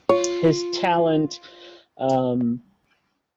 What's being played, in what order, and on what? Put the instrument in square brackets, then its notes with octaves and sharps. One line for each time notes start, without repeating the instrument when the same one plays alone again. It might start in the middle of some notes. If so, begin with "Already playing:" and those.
[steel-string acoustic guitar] F4 [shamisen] C#5